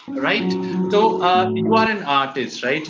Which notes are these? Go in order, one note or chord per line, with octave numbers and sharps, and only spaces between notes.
C#4
F#3
F#3
E4
A2
E4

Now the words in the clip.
right? So uh, you are an artist, right?